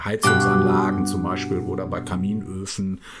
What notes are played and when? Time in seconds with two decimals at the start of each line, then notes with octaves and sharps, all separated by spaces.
0.23 G2 B2 G4 D6 F#6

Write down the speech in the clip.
Heizungsanlagen zum Beispiel oder bei Kaminöfen,